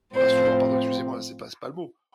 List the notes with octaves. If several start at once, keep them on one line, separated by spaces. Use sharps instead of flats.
A2 F3 C4 C5